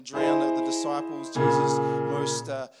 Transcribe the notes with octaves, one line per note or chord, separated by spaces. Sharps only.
E4 G#4 C5 D#5
A#2 C#3 G#4